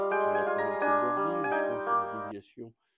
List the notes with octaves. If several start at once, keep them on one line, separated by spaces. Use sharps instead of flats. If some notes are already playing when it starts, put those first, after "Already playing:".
Already playing: G3 F4 D#5 F5
G#3 G5
G#5
F4
A#5
D4 G#5
G3
G#5
D#4 G5
A#3